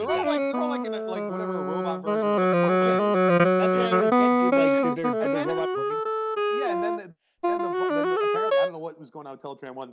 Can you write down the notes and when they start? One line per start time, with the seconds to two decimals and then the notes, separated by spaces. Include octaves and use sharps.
0.08 F#4
0.23 D4
0.38 C#4
0.53 B3
0.84 A3
1.15 G#3
1.30 F#3
2.06 G#3
2.15 A3
2.22 G#3
2.38 F#3
2.53 F3
2.68 F#3
2.99 G#3
3.15 F#3
3.29 F3
3.40 F3
3.44 F#3
3.92 F#3
4.01 A3
4.12 B3
4.52 C#4
4.83 B3
5.04 B3
5.13 A3
5.24 C#4
5.35 D4
5.45 F#4
5.75 G#4
5.90 A4
6.05 A4
6.36 G#4
6.67 F4
7.43 F4
7.59 F4
7.74 F#4
7.90 D4
8.04 F#4
8.16 A4
8.21 G#4
8.35 A4
8.51 C#5